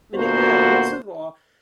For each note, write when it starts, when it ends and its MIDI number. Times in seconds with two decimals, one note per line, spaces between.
0.14 1.00 38
0.14 1.00 46
0.14 1.00 58
0.14 1.00 59
0.14 1.00 66
0.14 1.00 72